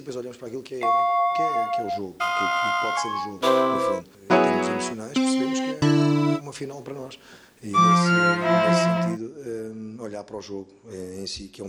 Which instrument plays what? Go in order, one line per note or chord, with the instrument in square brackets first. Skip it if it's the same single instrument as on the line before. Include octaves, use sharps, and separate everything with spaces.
[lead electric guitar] F5 [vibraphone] C#6
[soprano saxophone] F5 [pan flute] C6 [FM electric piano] D#6
[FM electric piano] G#5 C#6
[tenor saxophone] C3 [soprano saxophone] E4 [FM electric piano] B4 C5 [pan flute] D6
[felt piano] F#3 B3 E4 G#4 C#5
[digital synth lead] C4
[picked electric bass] D3 [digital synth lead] E4
[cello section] F3 [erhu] D6
[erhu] F6
E4